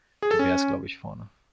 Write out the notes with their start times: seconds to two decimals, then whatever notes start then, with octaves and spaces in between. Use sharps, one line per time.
0.22 G#4
0.31 A4
0.39 C#4